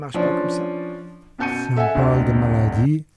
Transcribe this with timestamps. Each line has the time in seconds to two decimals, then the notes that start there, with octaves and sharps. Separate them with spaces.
0.14 F3 C#4 D4
1.38 F#2 B2 A5 G6 C#7 D#7
1.76 A4 E5 F#5 G#5
1.95 F1 D2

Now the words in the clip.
marche pas comme ça. Si on parle de maladies,